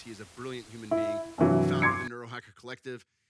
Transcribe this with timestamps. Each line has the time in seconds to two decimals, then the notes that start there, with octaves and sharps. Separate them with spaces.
0.91 E4
1.38 G2 C3 E3 F#3
1.82 C6 D6 G#6 C#7